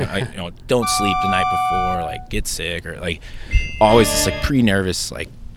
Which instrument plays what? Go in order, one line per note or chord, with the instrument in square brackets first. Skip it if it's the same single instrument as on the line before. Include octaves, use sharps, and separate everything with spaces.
[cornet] F#5 [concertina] D6
[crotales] C7 E7 F7
[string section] D2 D4 [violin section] D5 D#5 G#6